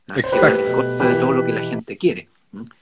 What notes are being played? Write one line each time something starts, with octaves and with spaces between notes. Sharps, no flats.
C5
A3 G4 B4
B2
E3 G4 B4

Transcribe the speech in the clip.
que van en contra de todo lo que la gente quiere.